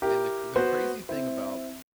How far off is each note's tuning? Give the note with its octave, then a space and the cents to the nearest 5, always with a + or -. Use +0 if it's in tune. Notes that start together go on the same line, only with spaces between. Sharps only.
E4 +10 G4 +0 A#4 +0
B3 +0 F#4 +0 C5 +0
C4 +0 E4 +0